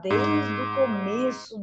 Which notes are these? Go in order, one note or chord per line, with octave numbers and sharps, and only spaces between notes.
G#2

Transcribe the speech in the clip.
desde o começo